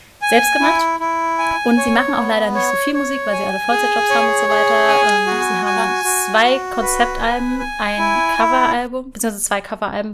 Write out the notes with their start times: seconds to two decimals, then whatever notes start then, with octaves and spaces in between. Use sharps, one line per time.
0.22 G#5
0.61 E4
1.00 E4
1.38 G#5
1.77 C#5
2.16 B3
2.55 C#5
2.94 C#5
3.33 G#5
3.71 G#4
4.10 C#5
4.49 G#4
4.88 G#5
5.27 F#4
5.65 G#5
6.04 F#4
6.43 F#4
6.82 B4
7.21 G#5
7.59 G#5
7.98 E4
8.38 E4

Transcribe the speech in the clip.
selbst gemacht. Und sie machen auch leider nicht so viel Musik, weil sie alle Vollzeitjobs haben und so weiter. Ähm, ah, sie haben krass. zwei Konzeptalben, ein Coveralbum, beziehungsweise zwei Coveralben.